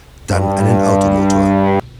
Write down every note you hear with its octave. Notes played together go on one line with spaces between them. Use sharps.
G2